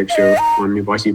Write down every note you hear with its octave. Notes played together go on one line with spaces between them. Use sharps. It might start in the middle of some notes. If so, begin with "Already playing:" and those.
F5
D#5
A#5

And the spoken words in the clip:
eks ju, on juba asi